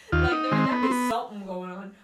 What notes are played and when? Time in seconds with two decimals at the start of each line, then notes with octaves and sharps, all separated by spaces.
0.12 D#2 F4
0.32 D#4
0.52 D#3 G#3 C4
0.72 B3
0.83 C4
0.91 B3